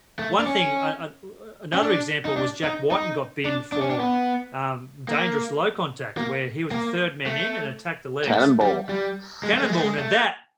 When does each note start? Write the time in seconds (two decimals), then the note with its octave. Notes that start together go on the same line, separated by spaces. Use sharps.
0.19 A3
0.39 D4
0.46 C#4
1.74 C#4
1.82 D4
2.25 D#4
2.36 D4
2.64 D#4
2.91 D#4
3.45 D4
3.72 D4
3.81 C#4
3.90 D4
4.00 B3
5.09 A#3
6.17 A#3
6.71 A#3
7.26 A3
8.28 A#3
8.35 A3
8.62 G3
8.89 G3
9.43 G#3
9.53 A3
9.63 G#3
9.73 A3
9.82 G#3
9.98 A3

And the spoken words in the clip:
One thing, uh, uh, another example was Jack Wighton got binned for um, dangerous low contact, where he was the third man in and attacked the legs. cannonball. Cannonball. Now that